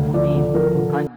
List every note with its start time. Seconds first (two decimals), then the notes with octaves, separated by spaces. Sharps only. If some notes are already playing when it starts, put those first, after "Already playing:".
Already playing: D2
0.14 F3 D5
0.34 D3
0.54 F3 A#4
0.75 D3